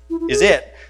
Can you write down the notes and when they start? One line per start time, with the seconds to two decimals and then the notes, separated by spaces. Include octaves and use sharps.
0.10 E4
0.20 E4
0.29 G#4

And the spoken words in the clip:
is it,